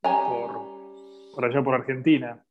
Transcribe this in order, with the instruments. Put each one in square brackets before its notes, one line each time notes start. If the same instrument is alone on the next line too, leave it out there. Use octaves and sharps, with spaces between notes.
[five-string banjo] G3 C#4 G4 G#5 A#5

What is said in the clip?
por, por allá por Argentina.